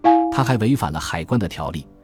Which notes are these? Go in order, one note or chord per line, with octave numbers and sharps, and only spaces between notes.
E4 F5 G#5